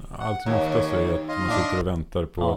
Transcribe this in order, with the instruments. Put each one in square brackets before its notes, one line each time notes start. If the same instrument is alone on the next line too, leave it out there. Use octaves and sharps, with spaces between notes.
[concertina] F#5
[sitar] D#2 [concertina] C#5
[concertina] D#5 F5 C6
[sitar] D4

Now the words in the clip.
allt som oftast så är att man Ja. sitter och väntar på Ja.